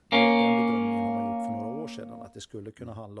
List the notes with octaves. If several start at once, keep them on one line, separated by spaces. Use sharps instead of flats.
A#3 C#4